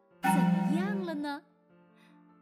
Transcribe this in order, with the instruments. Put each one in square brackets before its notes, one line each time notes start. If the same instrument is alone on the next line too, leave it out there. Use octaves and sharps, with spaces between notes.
[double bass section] F3 [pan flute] G3 [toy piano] C#4 E4 A#5